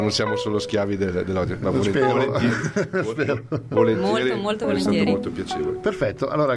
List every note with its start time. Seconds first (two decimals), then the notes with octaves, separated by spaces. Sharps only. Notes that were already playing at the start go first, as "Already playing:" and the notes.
Already playing: C#5
0.26 B4
2.02 G#4
3.77 B4
4.64 C#4
4.85 G#3
5.07 B3
5.51 F#4